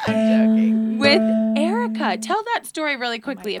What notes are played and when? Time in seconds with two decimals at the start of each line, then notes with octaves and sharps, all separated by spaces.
0.07 A3
1.04 A3